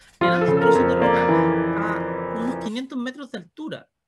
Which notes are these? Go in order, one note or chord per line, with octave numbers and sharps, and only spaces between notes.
F3 F4
A4
C#3
A4
A#4
F2
A#3 D5
E3